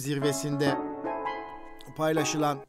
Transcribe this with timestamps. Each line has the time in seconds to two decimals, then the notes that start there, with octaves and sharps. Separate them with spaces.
0.22 C#4 E5 C6
0.52 C#4
0.67 D4 D#4 F#4 A4 C#5 D#5
1.04 E4 A4 C5 G#5
1.25 G#5 B5 C6
2.17 D#4 F#4 G#4 G5 G#5 C#6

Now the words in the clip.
zirvesinde paylaşılan